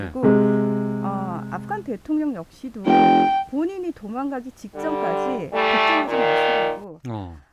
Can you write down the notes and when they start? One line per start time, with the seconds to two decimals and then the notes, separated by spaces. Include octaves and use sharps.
0.23 C3 G#3
2.86 F1 G5
4.74 D3 G3
5.53 E3 G3 A3
6.07 A#2 D#3